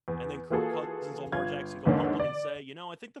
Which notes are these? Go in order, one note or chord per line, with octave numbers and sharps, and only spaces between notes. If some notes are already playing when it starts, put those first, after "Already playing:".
E2
E3 A#3 F4 F#4 G#4 A4
G1 F4 G#6
E2 G#2 D3 A#3 C#4 D4
D5